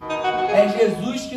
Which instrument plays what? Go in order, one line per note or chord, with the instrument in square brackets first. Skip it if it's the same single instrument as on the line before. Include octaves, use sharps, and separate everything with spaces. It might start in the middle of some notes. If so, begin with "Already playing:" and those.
Already playing: [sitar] B2 D#3
[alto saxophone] D#4
F#4
[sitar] B2 [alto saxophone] F#4
[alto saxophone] G#4
F#4